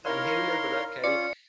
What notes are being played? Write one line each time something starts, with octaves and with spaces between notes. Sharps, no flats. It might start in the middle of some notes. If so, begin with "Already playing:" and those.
D#4 E4 A#4 C#5 F5 C6
C#4 F4 D5 C#7